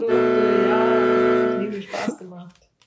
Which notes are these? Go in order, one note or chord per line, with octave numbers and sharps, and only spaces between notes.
B2 A3 A4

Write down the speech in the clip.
durfte. Ja, hat riesig Spaß gemacht.